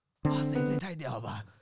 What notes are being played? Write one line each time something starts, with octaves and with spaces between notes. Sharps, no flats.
D3 C4
B3